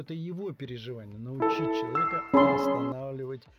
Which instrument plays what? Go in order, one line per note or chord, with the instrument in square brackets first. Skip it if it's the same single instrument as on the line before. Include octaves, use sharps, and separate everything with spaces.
[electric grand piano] E4 A4
E6 C7
[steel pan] C#4 A5 C6 [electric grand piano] G#4 B5